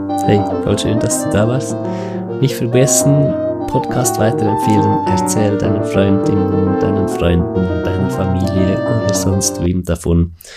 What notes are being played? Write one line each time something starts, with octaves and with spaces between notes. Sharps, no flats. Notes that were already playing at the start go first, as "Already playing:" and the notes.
Already playing: G2
D4 G5
G3
F#2
C4 A4
A#4
A3
C5
D3 D5
D#4 D#5
C4
D5
D#3
D5
A2 C5
A#3
A2
F#3
G4
F#3
A#2 A#4
A#3
C5
A#2
F#4 D#5
C4
F#2
A#2
D#4
A#2
D4 G5
A#3 A5
G5
A2 F#5
F#4 G5
A#3
D#3 G5
G4 A5
C4
D#3
G2
F#3
G2
D4 G5
A#3 A#4
A2 A4
D4 A4
G3
G2
D#3
C4
D#3
C4
A3
A#2
F#4
A#3
A2
F#3 A#4
D#4
F#3
C3
C4
C3
A2 D5
D#4
A2
F#2
F#3
F#2
G4 C5
D4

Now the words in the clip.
Hey, voll schön, dass du da warst. Nicht vergessen, Podcast weiterempfehlen, erzähl deinen Freundinnen, deinen Freunden, deiner Familie oder sonst wem davon,